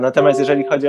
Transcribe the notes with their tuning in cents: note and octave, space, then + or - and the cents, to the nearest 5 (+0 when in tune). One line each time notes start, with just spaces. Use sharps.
G4 +0 F5 -25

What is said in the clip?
Natomiast jeżeli chodzi